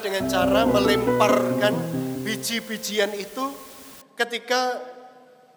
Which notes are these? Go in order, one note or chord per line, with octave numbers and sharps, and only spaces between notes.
C2 E5
D5
C2
C5
B2
B4
B2 A4
A4
B2 B4
B2 C5
C3
E3
C3
C3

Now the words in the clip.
dengan cara melemparkan biji-bijian itu ketika